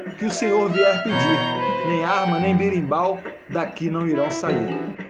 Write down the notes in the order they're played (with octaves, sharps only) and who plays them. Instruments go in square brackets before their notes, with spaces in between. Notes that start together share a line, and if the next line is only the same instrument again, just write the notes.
[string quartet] F4
E5 F6
B2 E3 C#5 A#5 G6
B4 C5
F#5 G5
F#2
[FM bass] E4
[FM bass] D#3 [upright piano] F3 F#4 A4 [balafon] F#3 E5
[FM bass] E3 [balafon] C#4 D4 G4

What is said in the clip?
que o senhor vier pedir, nem arma nem birimbau, daqui não irão sair.